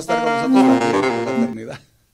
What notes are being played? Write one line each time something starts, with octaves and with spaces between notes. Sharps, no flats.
A#3
A#3
C4
G3
C3
A#2
A#2
G2
C3
A#2
C3
A#3